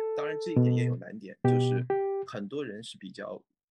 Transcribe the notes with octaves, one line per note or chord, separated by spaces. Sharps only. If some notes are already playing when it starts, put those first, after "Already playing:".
Already playing: A4
B2
B2 G4
G4